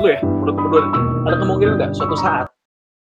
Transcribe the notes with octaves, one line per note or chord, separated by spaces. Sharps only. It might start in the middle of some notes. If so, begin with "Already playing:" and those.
Already playing: E5
G2 E3 G3 B3
B5 D#6
C#6 E6
E1 D#2 D#3 A#3 C#6 E6
D#6 G6
G1 G2 G3 C#4 D#6 G6
C#6 E6
B5 D#6
A#5 C#6
D#6 G6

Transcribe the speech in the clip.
lu ya menurut lu berdua nih ada kemungkinan nggak suatu saat